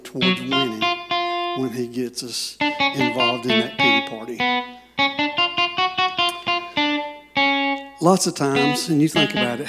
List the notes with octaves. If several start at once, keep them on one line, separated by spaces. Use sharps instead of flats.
F#3
F4
F4
F4
D4
C#4
D4
F4
A3
C#4
B3
C#4
D4
F4
F4
F#4
F#4
F4
F4
D4
C#4
B3
G#3
G#3